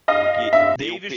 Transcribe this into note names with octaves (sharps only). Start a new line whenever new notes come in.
D#5 F5
E5